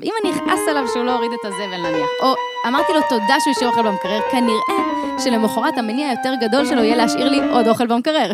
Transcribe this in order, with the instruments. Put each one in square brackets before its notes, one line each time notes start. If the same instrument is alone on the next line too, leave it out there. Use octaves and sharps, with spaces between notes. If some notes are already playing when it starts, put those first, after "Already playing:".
[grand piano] D#4 [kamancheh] C6
[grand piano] D#4
D#4
G#4
A4
A#4
A4
A#4
[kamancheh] B5
[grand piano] C5
[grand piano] B4 [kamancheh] B5
[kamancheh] B5
[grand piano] D5 [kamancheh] A#5
[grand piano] D#5
D5
[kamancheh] A#5
[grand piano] A4
[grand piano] A#4 [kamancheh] A#5
[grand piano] C5
[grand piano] C#5 [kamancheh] A#5
[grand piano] B4
C5
B4
[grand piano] A#4 [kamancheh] C6
[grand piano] E4
D#4
[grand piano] D4 [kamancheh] B5
[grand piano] C#4
C4
[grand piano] C4 [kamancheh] A#5
[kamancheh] G#5
G5
[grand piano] B3 [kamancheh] F#5
[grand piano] C4
D4
D#4
[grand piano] D4 [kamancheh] F5
[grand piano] D4
C#4
[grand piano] D4 [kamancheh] E5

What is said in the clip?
אם אני אכעס עליו שהוא לא הוריד את הזבל נניח, או אמרתי לו תודה שהוא השאיר אוכל במקרר, כנראה שלמחרת המניע היותר גדול שלו יהיה להשאיר לי עוד אוכל במקרר.